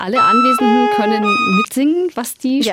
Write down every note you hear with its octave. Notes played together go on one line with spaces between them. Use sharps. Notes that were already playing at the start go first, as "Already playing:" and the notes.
E6
G#4
D#6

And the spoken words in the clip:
alle Anwesenden können mitsingen, was die ja.